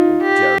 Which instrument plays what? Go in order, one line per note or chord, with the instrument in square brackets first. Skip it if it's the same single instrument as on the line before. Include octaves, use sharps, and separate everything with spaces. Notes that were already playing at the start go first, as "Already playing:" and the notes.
Already playing: [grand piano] D#4 F4
[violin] G4